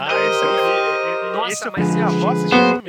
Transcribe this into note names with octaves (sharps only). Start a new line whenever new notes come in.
G4 A#4 C5 D#5
D3 F3 G#3 G#4 B4
F#3 A#3 B3 C5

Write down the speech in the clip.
ah, dado esse um briefing. Eu vi. Nossa, esse eu mas minha avó assistir comigo.